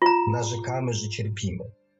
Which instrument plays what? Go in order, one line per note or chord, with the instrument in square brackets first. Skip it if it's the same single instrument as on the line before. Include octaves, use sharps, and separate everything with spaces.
[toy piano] F4 A#5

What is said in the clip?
narzekamy, że cierpimy,